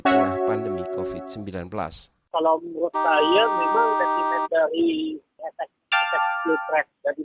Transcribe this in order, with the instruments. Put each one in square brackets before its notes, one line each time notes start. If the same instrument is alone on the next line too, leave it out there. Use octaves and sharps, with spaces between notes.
[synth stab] C#4 F#4 C#5 E5
[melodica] D#4 G4
[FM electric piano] F5 G5 A5 D6 F6